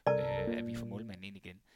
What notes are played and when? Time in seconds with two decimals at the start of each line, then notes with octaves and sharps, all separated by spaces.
0.07 C2 A4 A#4 D5 A5
0.47 A#2